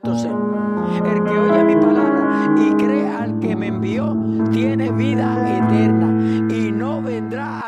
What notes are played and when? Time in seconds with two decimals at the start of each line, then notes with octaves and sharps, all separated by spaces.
0.03 A#2
0.29 G#3
0.52 G#3
0.77 F3
1.00 G#3
1.25 G#3
1.49 E4
1.73 D#3
1.97 C#4
2.22 G#3
2.46 D#3
2.69 G#3
2.94 D4
3.18 A2
3.43 F#3
3.67 A2
3.91 A2
4.14 A2
4.39 A2
4.63 A2
4.87 A2
5.12 B3
5.36 B3
5.60 A2